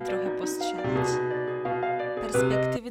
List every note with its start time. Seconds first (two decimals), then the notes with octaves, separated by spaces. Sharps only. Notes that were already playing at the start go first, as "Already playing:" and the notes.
Already playing: B2 F5
0.08 D5
0.26 D#4
0.43 D#4
0.61 F5
0.78 D5
0.84 C3
0.95 B2 G#4
1.12 D#4
1.30 D5
1.47 G#4
1.65 B2 F5
1.82 F5
1.99 D5
2.17 G#4
2.34 C3 B4
2.52 D#5